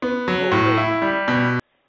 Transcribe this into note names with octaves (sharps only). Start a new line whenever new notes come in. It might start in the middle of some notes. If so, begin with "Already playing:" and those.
B3
F#3
A2
E4
G3
B2